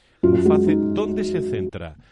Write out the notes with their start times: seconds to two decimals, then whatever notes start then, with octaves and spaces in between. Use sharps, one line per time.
0.23 F#2 F4
0.45 G#3 F#4
0.67 D#4